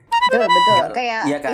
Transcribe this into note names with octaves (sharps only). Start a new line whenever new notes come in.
A#5
B5
C5
E5
B5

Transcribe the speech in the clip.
Betul, betul. Nggak- kayak iya kan?